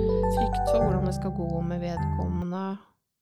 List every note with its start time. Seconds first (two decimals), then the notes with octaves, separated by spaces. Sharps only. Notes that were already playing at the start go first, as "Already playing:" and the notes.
Already playing: G1 G2 F#3 A3 G4 A4
0.09 B4
0.23 A5
0.37 G5
0.53 F#5
0.67 D5
0.81 C#2 C#3 E3 G3 G5
1.97 E2 D3 G3 A5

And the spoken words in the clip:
frykt for hvordan det skal gå med vedkommende,